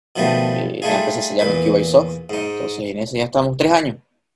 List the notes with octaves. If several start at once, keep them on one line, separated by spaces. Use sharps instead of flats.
B2 D#3 F3 G3 A3 B3
G3 A3 D4 D#4 F4 G#4
E2 A#2 B4 B5
G#2 D#4